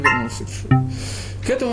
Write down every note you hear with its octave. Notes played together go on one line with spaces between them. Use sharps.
A5 A#5 C6 E6 F6
C3